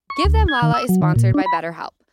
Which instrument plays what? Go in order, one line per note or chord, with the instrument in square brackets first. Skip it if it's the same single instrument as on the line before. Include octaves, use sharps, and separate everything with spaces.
[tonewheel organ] C#6
D2
G#6
D#3
E6
F#3
D#3
A#2
D4
B5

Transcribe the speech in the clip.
Give Them Lala is sponsored by BetterHelp.